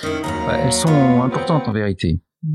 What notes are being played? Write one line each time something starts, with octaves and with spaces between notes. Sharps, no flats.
D#3 C#4 E4
D#2 G#2 F#3 F5 A#5
D#2 B3 F4 C#5
B3 C4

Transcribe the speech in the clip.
Elles sont importantes en vérité.